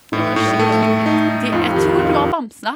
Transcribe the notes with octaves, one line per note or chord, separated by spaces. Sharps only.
A2 D#4
A2
A3
A3
D#4
D#4
F2 F4
G4
D#3
F4
F2
D#4